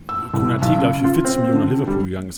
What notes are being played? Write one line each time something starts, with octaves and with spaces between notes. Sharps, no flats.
E6
C2
B1
C#3
F4
C4
D3
G3